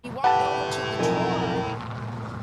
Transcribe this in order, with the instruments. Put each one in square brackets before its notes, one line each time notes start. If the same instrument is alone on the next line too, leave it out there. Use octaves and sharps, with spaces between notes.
[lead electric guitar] E4 A4 [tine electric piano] G4 B4 [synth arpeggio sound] F#5 A5
[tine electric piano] B1 F2 G#5 [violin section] A#4